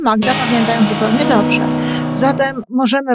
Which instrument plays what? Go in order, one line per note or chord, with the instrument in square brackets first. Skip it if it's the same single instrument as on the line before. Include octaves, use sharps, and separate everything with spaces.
[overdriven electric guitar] D#3 F#3 [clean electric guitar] G#3
[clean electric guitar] B3 D#4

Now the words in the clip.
Magda pamiętają zupełnie dobrze. Zatem możemy